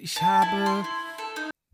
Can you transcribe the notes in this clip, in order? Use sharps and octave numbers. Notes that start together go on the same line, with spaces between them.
A5
E4
C6
E4
A4
D#4